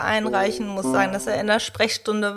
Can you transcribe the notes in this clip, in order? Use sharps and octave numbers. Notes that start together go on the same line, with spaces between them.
B2
C3